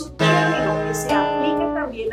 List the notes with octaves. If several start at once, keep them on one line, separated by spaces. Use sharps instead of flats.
D#3 G#3 C4
D4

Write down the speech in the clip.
un término que se aplica también